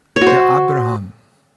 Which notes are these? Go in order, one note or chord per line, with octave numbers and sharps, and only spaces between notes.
C#5
F#4
C5